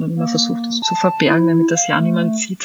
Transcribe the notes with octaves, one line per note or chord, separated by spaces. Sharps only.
A#3
A5
E4
F5
A3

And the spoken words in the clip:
dann immer versucht, das zu verbergen, damit das ja niemand sieht,